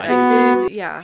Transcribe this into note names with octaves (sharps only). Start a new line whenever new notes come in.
B3 F#4 G#4